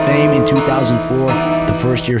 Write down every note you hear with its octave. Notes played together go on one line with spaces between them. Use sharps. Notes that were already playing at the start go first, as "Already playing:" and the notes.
Already playing: E2 D#3 A3 C4 D#4
E3 B3 D#4
E3 G3 B3 D#4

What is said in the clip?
Fame in 2004, the first year